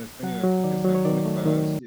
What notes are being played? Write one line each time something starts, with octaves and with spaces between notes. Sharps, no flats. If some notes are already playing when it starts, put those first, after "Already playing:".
F#3 F#5
F#3
D#3 D5
F#3
C#5
D#3 D5
A3
D#3